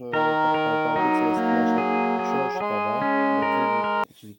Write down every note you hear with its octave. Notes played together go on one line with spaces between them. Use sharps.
D#3 A#4
A#4
F#3 D#4
A#3
G#4
G#4
F#3
G#3 G#4
C#4
A#4
A#4